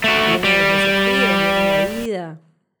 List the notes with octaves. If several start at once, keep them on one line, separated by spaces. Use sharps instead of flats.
A3 F#4
G3